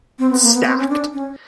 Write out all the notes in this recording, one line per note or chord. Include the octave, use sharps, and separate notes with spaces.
C4
B3
A#3
B3
C4
C#4
D4
C#4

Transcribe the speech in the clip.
stacked